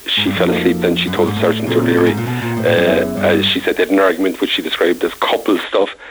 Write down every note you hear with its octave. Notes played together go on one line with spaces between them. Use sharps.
G#2
G2
F2
F3 A#3 D#4 F#4 A4
F#2
G2
G#2
A2
A#2 C#3 F#3 A3 C4
A2
G#2
A#2
B2
A#2
A2
A2
F#2
F#2 B3 E4 G#4 C#5 E5
G2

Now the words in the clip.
she fell asleep. Then she told Sergeant O'Leary, uh, as she said, they had an argument which she described as couple stuff.